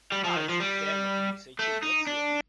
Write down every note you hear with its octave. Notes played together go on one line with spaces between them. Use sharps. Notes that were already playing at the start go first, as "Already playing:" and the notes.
G3
F3
D#3
F3
G3
A3
D#4
D4